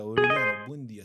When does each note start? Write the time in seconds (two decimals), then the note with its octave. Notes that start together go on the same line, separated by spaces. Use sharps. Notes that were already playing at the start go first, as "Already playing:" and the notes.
0.18 G#4
0.24 G#5
0.30 D#5
0.36 C5